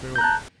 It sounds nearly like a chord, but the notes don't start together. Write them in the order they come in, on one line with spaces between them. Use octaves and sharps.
G6 A#5 F#6 A5